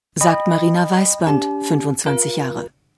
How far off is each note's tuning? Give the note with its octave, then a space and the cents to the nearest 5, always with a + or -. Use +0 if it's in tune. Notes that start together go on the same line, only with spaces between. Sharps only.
D#5 -20 G5 +25 B5 +0
D4 -40 G4 +0 A5 -45
F4 +15 A#4 +35 F5 -30